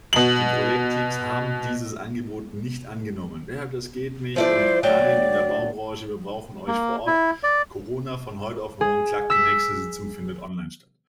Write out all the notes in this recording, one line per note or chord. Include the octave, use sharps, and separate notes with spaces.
B2 F#7
F3 E4 C5 D5
D2 F#3 D5 G5
A#3
E4
D5
G#4
E6 B6